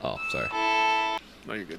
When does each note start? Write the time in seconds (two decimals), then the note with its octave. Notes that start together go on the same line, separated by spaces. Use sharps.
0.17 E6
0.52 E4 A4